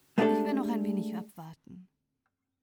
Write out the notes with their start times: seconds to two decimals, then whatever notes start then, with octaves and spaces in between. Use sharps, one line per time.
0.18 G#3 A3 B3 D4 G4 A4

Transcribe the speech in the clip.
Ich will noch ein wenig abwarten.